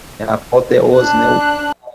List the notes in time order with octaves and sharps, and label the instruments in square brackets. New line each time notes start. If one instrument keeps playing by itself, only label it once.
[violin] D4 F#6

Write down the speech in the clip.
a apoteose, né, o,